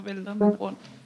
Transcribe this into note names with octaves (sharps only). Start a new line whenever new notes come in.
G#3